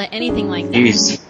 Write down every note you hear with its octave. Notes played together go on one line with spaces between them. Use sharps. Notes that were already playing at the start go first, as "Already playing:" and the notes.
E4
G#2 F#3 C#4 D4 G#4
A3
F#3 G#3 C#4 G#4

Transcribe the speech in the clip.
Anything like that. Jeez.